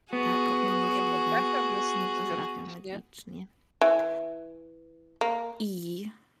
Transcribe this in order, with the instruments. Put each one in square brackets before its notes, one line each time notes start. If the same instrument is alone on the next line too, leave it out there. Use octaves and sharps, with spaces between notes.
[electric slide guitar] B3 [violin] F#4 G#4
[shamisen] E3
A#3